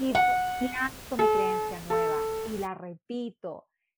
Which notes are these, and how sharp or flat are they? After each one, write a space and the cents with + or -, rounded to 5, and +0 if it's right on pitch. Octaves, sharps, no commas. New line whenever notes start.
F#5 -20
A4 -40
A4 +5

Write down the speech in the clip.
Y eso... planto mi creencia nueva y la repito